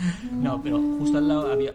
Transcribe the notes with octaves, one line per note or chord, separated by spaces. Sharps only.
B3
C#4
D4
G#4